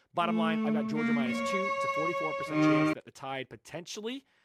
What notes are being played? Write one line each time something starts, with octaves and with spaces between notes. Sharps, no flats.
A3
A#3
C#5
D#3 G4